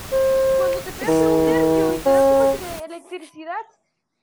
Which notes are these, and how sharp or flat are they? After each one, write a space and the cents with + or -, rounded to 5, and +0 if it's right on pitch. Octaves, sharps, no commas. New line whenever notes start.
C5 +25
E3 -45
C#4 -30